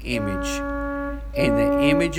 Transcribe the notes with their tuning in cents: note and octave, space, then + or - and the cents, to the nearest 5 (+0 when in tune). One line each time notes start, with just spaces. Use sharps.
C#4 +30
C#4 +40